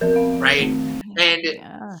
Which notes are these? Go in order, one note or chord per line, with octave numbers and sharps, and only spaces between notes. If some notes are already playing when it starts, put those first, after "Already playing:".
F3 C4 A#4
F5
D#3 A3 C4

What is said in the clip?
right? And yeah.